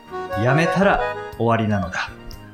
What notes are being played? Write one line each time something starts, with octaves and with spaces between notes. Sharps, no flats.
F#4
C#5 F#5
F#4
C#5 F#5
G#4
B4 D#5 G#5
G#4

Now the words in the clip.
やめたら終わりなのだ。